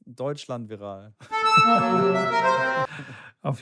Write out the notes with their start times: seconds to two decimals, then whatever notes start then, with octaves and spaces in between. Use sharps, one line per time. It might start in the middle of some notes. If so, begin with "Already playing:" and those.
1.31 A4
1.45 E6
1.65 A#3
1.78 F#3
1.92 C3
2.14 E5
2.30 A#4
2.44 C5
2.60 C4